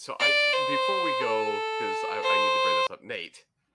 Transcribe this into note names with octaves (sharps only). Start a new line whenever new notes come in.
D5
C5
A4
C5